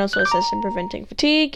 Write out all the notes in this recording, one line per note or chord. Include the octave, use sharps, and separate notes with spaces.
F#6
G6
D6
A#5